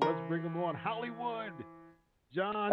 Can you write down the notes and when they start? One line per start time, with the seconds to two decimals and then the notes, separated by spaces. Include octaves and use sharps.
0.02 E3 A#4 C5